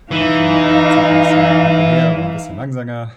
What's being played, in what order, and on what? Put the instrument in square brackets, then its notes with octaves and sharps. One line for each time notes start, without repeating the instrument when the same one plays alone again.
[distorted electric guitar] E3 [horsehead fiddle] D#4 F5